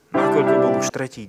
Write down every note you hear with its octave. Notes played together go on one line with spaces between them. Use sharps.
C3 G3 D4 E4 G4
E4 G4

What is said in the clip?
nakoľko bol už tretí